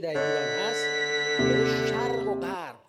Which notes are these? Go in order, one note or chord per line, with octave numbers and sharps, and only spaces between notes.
D3 C#5 D#5 B6
D#2 C3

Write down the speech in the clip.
در ایران هست داره شرق و غرب